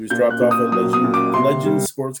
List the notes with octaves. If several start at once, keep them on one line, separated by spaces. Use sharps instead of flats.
A#2 G6
F#6
A#2
D#6
F#3 D#6
D#6
A#2
D6
C3 C6
G3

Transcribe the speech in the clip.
was dropped off at Legend Legend Sports